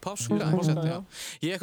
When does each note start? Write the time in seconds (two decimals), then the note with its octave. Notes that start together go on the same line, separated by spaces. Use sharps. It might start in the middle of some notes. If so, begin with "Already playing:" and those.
0.20 A#2
0.31 G#3
0.42 D#3
0.53 F#3
0.64 D#3